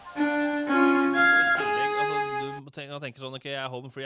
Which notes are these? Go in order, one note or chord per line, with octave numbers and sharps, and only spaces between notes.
D4
C#4 F4
F5 G#6
G#4